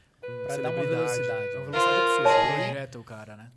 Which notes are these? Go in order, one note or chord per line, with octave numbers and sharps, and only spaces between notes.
B4
F4 A#4 C5
G#4 C#5 D#5 A5 C6